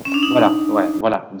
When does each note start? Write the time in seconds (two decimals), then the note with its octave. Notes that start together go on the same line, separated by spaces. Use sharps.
0.05 C#4
0.14 D4
0.23 D#4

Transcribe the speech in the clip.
Voilà, ouais, voilà.